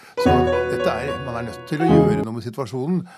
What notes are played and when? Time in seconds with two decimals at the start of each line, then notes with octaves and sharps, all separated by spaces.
0.17 B4
0.25 E2 B2 B3 F#4 C#5
0.47 C#5
0.52 B4
0.80 C#5
1.08 C#5
1.80 F#4
1.88 E2 C#3 G#3 G#4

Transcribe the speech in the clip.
Så dette er, Man er nødt til å gjøre noe med situasjonen,